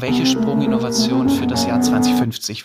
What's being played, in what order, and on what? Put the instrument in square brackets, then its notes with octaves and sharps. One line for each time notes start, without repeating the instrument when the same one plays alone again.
[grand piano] C2 [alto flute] B3
[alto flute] C4
[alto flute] A3 [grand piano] A#3
[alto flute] A3
[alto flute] A3 [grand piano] A#3
[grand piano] B2 [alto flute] A3
[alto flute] C4
[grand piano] F#1 [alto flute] C#4
[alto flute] B3
[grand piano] F#2 [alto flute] A#3
[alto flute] B3
[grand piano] D3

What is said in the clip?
welche Sprunginnovation für das Jahr 2050